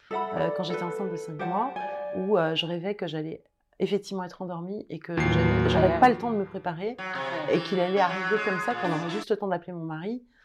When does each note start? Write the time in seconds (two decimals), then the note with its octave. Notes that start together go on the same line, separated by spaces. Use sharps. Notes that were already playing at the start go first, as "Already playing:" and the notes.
0.11 A4 E5 F#5 B5
0.37 D5
0.70 A4 B4
1.39 G4 C5 F#5 A5
1.76 D5 G#5
5.17 D#2 A2 E3 F#3 F4 F#4 C7
6.98 F#3
7.15 C3
7.53 E3
7.96 C#4
8.09 F#3
8.36 G#3
8.70 A#2
8.84 D4
9.09 E4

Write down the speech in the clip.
euh, quand j'étais enceinte de 5 mois où euh, je rêvais que j'allais effectivement être endormie et que j'avais j'aurais pas le temps de me préparer Incroyable. et qu'il allait arriver comme ça, qu'on aurait juste le temps d'appeler mon mari